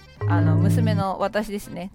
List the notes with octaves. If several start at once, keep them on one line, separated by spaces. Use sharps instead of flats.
G#2
D4
E3
G#2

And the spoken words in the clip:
あの娘の私ですね。